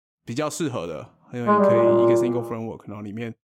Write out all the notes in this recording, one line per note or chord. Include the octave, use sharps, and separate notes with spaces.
G#3
G3
A#2